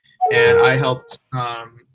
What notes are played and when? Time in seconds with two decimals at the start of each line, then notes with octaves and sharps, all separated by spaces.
0.21 F#5
0.27 A4
0.34 A#4